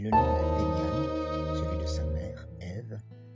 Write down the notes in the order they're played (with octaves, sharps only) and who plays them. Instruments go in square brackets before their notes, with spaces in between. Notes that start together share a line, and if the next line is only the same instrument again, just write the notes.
[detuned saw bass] D#2 [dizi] D#4 [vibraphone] A#4 C5 C#5 [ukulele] A5